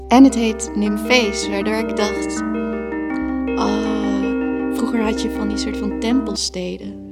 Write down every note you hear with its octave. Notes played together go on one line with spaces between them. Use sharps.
A3
A#4
G4
D#4
A3
A#4
G4
D#4
A3
A#4
G4
D#4
A3
A#4
G4
D#4
C4
C4
A#4
D#4
C4
C4
A#4
D#4
C4
C4
A#4
D#4
C4
C4
A#4
D#4
A3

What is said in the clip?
En het heet Nymphes, waardoor ik dacht. Oh, vroeger had je van die soort van tempelsteden,